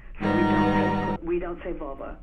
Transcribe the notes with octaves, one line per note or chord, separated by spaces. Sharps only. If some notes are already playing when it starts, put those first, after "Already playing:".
G#2 D#3 G3 B3 A#5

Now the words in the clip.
So we don't say cl- we don't say vulva.